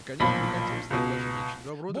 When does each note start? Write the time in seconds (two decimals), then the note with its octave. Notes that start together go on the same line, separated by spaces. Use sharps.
0.20 B1 A#2 F3 B5
0.90 C#2 B2